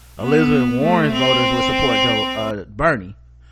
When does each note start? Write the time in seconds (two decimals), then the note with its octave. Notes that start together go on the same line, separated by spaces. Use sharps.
0.21 B3
0.82 A3
1.13 C4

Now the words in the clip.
elizabeth warren's voters would support joe uh bernie.